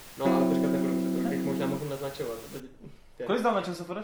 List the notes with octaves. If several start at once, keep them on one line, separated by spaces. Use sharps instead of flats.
F#3 C4 E4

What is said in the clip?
no ale to říkat nebudu, protože to bych možná mohl naznačovat. To, to, Kolik jsi dal na časofora?